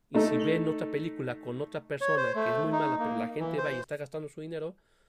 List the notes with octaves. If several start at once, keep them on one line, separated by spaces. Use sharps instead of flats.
A3 D#4 A4
C#5
C5
A3
D#4
A#3
E3
C5